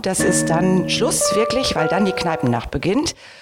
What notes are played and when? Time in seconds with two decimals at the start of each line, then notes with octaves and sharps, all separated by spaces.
0.18 C2 D#3 A#3 D#4 C#5 A6
1.21 D5 D6
1.78 B4 F#5 F6